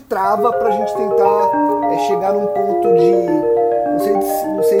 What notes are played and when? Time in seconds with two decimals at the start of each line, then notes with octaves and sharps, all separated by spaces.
0.24 F5
0.38 G#4
0.52 C5
0.67 G#5
0.81 D#5
0.95 G4
1.11 A#4
1.25 A#5
1.40 D5
1.53 D4
1.69 G#4
1.82 F5
1.97 G#5
2.11 G#4
2.26 D5
2.41 G#4
2.56 F5
2.70 F4
2.85 A#4
2.99 F4
3.13 D5
3.28 D#4
3.43 A#4
3.57 F5
3.72 D5
3.86 D4
4.00 G4
4.15 G5
4.29 D#5
4.44 D#4
4.58 A#4